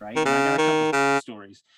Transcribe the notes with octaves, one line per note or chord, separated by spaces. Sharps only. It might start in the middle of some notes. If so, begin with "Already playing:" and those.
D#3
C#3
D#3
C#3